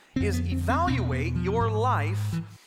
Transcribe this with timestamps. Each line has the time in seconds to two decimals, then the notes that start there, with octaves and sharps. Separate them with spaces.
0.16 D3 C4
0.20 F2
0.33 B3
0.52 C4
0.69 C4
0.87 E2 B2 C4
1.12 B3
1.35 F3
1.60 G#2
2.33 E3